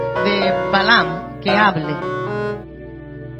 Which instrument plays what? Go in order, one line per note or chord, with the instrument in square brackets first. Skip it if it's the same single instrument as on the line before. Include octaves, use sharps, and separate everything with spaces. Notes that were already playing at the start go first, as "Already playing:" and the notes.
Already playing: [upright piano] A#4 C#5
[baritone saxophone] F#3 [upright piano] B4 D#5
[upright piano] C#5 F5
[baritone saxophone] F3 [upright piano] D#5 F#5
[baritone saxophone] F3
F#3
G#3